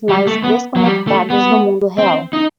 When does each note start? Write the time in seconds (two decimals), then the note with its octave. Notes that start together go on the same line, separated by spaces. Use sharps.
0.09 G3
0.27 A3
0.44 B3
0.76 F#3
0.83 G3
1.07 A3
1.30 B3
1.98 C4
2.33 D#4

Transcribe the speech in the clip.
mais desconectadas do mundo real.